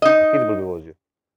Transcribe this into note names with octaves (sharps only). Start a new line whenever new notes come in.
D#4 D#5